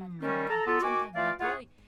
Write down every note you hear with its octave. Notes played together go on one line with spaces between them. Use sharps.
D#3 G3 C#4
A4 A#5
F#3 B3 F4 A4
D#3 F#4 G#5 D6
E3 A3 F4 D5 F5
E4 F4 G#4 C#5 F#5